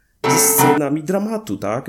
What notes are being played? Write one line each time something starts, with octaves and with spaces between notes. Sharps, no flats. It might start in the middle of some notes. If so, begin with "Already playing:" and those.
C#3 F#3 A3 C4 A4
C#3 F#3 A3 C4